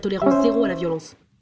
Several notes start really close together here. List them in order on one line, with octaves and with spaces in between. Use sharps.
E5 C#4 C5